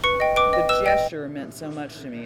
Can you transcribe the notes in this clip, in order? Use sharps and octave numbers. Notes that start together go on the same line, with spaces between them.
B4 C#6 C#7
D#5 G5
B4 D6 D7
D#5 G5
B4 E6 E7
D#5 G5